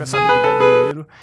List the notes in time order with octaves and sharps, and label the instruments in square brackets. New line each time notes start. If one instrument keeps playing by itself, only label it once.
[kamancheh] G#4 [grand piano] G#5
[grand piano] B4
A4
[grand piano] G#4 [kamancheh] B4